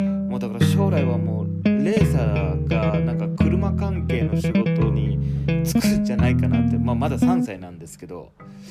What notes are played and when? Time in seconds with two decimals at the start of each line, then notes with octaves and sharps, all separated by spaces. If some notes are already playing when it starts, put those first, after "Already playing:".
Already playing: E2 G3
0.61 G2 D#3
0.97 E3
1.65 G#3
1.96 G3
2.00 D#2 C#3 E3
2.35 D#3
2.71 E3
2.82 E3
2.93 E3
3.40 E2 B2 G#3
4.10 E3
4.21 D#3
4.32 E3
4.44 E3
4.55 G3
4.66 E3
4.80 C#2 C#3
5.48 E3
5.75 A#3
5.84 G#3
6.18 E2 B2
6.53 A#3
7.22 B3